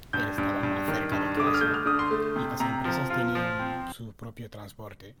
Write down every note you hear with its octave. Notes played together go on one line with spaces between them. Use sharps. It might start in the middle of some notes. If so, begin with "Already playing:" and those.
G2 G6
G2
G2
D#3
G2
D3 D6
D#6
F6
A3 G6
F6
D3 D#6
C6
A3
C3
C3 A#5
F3
F4
F3
C4